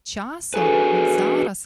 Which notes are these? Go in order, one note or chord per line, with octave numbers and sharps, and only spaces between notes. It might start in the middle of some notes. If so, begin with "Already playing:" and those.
F#4 G#4 A4 B4 G#5